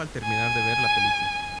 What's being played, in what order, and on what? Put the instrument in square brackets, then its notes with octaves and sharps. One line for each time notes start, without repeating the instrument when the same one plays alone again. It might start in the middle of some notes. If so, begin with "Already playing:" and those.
[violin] G#5